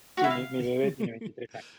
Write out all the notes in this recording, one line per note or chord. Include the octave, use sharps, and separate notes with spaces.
F#4
E4
F5